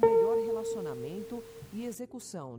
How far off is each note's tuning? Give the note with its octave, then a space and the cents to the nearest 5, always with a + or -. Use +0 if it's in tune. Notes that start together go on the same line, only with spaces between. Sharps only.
A#4 -40